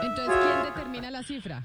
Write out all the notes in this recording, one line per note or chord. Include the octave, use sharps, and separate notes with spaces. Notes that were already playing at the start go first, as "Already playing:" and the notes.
Already playing: E5
F4 F#4 G#4 C#5 E5